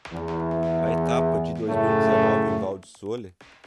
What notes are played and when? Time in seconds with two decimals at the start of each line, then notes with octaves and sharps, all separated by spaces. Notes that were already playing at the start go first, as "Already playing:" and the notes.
0.13 E2 E3
1.68 F#2 A2 C#3 A3